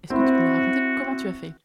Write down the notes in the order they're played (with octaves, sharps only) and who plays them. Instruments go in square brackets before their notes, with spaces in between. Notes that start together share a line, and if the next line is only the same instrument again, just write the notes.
[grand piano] C4 E4 [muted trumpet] F#4